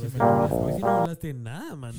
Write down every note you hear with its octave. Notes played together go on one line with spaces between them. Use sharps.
A#2 G3 A#3
A#1
A#2 G3 A#3